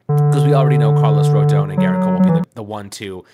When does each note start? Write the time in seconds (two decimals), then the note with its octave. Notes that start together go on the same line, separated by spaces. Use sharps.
0.09 D3
1.77 F#3
2.19 F#3
2.29 E3